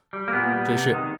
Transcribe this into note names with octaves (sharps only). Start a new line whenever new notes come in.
G3
A#3
A#2 B3
G3
C3
D#3 G#3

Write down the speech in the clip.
只是，